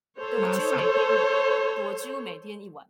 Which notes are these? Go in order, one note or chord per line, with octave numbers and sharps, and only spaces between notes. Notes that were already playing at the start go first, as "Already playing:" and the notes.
A4 C5 C#5